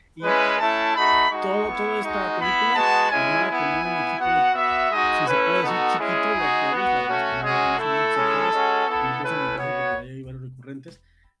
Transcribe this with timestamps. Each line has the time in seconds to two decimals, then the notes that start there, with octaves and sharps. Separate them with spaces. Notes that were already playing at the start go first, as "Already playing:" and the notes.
0.23 G#3 C#4 E4 B4
0.59 A3 C#4 E4 A5
0.95 A3 D#4 F#4 B5
1.30 G#3 D#4 F#4 C#6
1.67 B3 E4
2.03 G#3 D#4 F#4
2.39 B3 E4 B5
2.75 G#3 B3 F#4 A5
3.11 G#3 C#4 E4 G#5
3.47 B3 E4 G#5
3.83 B3 E4
4.19 B3 F#4 F#5
4.54 B3 F#4 E5
4.91 G#3 D#4 F#4 D#5
5.27 A3 C#4 E4 B4
5.63 B3 D#4 F#4 A4
5.99 G#3 C#4 E4 G#4
6.35 G#3 D#4 F#4
6.71 B3 F#4
7.07 A3 C#4 F#4
7.42 G#3 C#4 F#4 G#4
7.79 A3 E4 A4
8.15 G#3 C#4 E4
8.51 G#3 C#4 F#4
8.87 B3 E4 A4
9.23 A3 C#4 E4 B4
9.58 B3 F#4 C#5